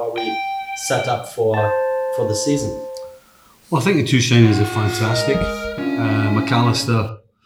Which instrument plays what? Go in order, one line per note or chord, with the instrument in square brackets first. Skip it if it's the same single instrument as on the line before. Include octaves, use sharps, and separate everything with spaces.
[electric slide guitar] G5
[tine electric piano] C5 A5
[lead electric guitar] F4 F#5
[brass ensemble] G#3 D#5 [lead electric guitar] A#4
[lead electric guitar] C#4 [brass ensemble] D4 E4 F4
[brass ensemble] D#2 C#3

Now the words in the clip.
are we set up for for the season? Well, I think the two signings are fantastic. Uh, Mac Allister,